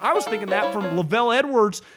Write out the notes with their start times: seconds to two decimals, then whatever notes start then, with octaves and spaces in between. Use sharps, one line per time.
0.15 D5 F#5 G#5
0.26 D#3 A4 F5
0.48 F#4 G4 B4 C#5 F#5
0.61 G3 E4 C5 C#5 F5
0.81 F3 C4 C#5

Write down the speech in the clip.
I was thinking that from LaVell Edwards,